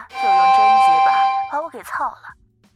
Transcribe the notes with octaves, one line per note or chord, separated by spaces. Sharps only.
G5 C6